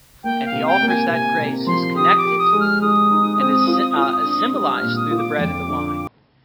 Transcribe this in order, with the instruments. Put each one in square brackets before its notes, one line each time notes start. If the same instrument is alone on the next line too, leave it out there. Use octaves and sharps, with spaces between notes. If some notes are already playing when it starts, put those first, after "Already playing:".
[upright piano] A#3 [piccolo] G5
[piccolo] F5
[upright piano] C3
[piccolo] G5
[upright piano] A#3
[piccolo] G#5
[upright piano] C3 [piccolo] G#5
[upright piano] C3
[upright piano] F3 [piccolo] C6
[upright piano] G4 [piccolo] D#6
[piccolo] D6
[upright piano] G4
[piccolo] D#6
[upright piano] G#3
[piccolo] F6
[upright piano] G#3 [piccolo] D#6
[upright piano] D#4
C4
F4
F4
D4
[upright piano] G3 [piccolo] D#6
[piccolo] F6
[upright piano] A#2
[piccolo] D#6
[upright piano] F4
[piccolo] D6
[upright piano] F2
D3